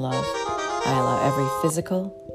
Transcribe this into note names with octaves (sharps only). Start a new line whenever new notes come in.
A#4 C#5
A#4 C#5
G4 A#4
F4 G#4
D#4 G4
F4 G#4
G4 A#4
G#4 C5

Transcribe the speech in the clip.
love, I allow every physical,